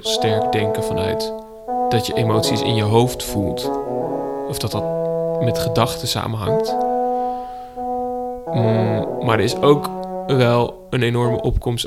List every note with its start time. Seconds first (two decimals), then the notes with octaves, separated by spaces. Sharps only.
0.05 A3
0.16 B3
0.27 A3
0.38 B3
0.59 A3
1.68 B3
2.12 A3
2.22 E3
2.33 E3
2.44 C#3
2.99 B2
3.27 B2
3.42 B2
3.63 C#3
3.86 B2
4.01 E3
4.07 C#3
4.72 E3
6.46 A3
6.68 B3
7.77 B3
8.46 E3
8.55 F#3
8.64 A3
8.74 F#3
8.85 E3
8.96 C#3
9.07 B2
9.18 B2
9.29 A2
9.50 F#3
11.24 A3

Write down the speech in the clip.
sterk denken vanuit dat je emoties in je hoofd voelt. Of dat dat met gedachten samenhangt. Mm, maar er is ook wel een enorme opkomst,